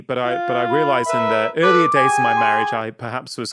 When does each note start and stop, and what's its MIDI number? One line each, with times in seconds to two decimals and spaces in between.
0.25 0.97 65
0.70 1.32 83
1.07 1.48 70
1.07 1.48 71
1.07 1.48 76
1.62 1.83 69
1.62 1.83 71
1.62 2.08 86
1.97 2.75 67
1.97 2.75 68
1.97 2.75 80
2.36 2.63 84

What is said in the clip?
But I but I realized in the earlier days of my marriage, I perhaps was